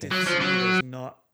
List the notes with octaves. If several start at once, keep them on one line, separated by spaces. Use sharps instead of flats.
F#3
F3
F#3